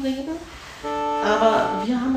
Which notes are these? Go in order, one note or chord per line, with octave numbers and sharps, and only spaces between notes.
D4 A4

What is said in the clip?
reden, aber wir haben